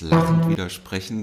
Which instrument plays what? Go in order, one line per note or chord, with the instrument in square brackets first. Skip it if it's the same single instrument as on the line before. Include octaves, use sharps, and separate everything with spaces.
[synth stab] E3